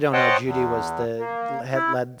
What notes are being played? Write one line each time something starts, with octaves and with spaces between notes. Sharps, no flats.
C5 C#5 D#5 F#5 G5 A5
E2
A#3
E4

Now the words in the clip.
don't know judy was the had led